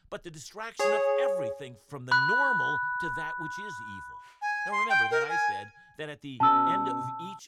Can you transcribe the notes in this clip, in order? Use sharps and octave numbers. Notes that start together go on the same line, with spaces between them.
G#4 C#5
B5 F#6
G#5
C6
G5
A#4
G#5
B2 C#4 A5 E6